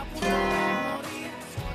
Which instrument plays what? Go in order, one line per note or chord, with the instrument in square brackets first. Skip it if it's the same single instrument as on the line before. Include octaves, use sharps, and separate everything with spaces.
[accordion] D#3 [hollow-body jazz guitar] G3 [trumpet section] C4 B4 [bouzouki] F4 C5